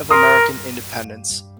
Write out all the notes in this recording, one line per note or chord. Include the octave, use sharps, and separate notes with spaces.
A#4 C6 D#6